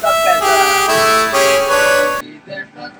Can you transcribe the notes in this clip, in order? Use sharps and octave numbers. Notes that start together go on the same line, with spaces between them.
E5
G4 G#4
A3 E4
C#4 G4 G#4
D4 B4 C#5